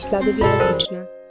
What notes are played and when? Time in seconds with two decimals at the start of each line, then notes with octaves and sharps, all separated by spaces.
0.21 C4 C5
0.41 G2 B2 G3 G#3 F4 A4
0.60 F#2 E3 A#4 C5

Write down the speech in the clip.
ślady biologiczne,